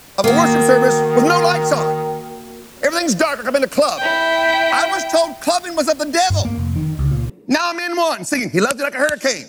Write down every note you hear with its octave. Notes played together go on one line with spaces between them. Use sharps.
D#3 A#3 F#4
E4 G5
G2
A#3
F1
D#3
C#2
A#2